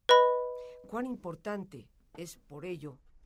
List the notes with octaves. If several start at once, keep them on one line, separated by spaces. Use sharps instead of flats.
B4 D#5 B5